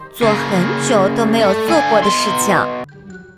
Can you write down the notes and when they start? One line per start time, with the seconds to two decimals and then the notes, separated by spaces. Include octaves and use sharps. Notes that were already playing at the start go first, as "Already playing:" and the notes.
0.23 C#3 A#3
1.40 A3
1.68 D3 G#5
2.03 B2 C6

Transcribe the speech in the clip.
做很久都没有做过的事情，